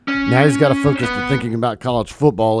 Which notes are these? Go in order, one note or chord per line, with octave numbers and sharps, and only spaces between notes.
C#4
B3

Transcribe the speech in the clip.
Now he's got to focus to thinking about college football.